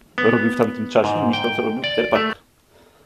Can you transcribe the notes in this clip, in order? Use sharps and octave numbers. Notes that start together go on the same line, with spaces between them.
B3
G#2
G5
D5
A3